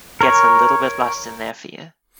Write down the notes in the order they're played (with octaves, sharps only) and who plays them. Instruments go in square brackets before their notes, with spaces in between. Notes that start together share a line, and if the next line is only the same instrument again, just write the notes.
[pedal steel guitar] A#4 C#5